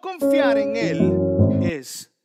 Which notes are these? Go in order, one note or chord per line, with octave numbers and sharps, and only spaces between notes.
C#4
C#4
C#4
E3
F#2
C#4
G#1